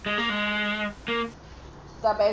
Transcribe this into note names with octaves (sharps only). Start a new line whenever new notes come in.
G#3
A#3
G#3
A#3